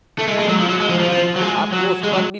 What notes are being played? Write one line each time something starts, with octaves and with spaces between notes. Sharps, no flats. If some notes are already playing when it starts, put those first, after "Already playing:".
A3
G#3
G#3
F#3
F3
F#3
G#3
F3
F3
F3
F#3
G#3
F#3
G#3
F#3